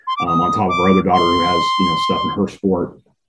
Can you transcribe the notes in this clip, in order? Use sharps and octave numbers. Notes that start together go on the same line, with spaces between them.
C6
D6
D#6
D6
C6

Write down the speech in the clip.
um, on top of our other daughter who has, you know, stuff in her sport.